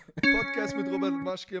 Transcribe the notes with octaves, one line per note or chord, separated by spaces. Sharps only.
C#4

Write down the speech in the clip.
Podcast mit Robert Maschke.